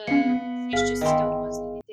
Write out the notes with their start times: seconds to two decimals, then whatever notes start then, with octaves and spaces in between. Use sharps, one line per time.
0.07 B3 F5 C#7
0.73 G1 G#4 F5 F6 B6
1.01 D#3 E3 D#5 G5 C6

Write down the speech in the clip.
mm-hmm. се изчистите от мазнините.